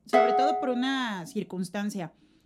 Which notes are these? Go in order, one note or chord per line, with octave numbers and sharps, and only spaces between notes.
G#4 E5 F#5